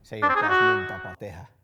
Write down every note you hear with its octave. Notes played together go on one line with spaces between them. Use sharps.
D4
C4
G#4
D#4
F#4